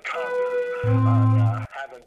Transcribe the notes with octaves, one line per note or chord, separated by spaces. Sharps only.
B4
B4
A2 C4